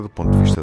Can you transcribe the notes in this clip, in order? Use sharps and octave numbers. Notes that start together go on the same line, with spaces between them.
G1